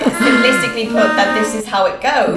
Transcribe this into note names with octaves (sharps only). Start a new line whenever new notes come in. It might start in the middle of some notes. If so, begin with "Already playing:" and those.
Already playing: D4
F4
A#3
C4 D#4
C4
D#4
C4
D4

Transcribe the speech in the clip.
simplistically put, that this is how it goes.